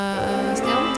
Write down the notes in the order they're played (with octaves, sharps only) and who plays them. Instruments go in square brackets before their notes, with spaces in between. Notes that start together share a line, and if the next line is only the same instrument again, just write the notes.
[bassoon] C2 [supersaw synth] A3 C4 C#4 [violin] G5
[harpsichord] G4 G#4 D6 [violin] B5 E6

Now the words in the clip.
øh, Stian?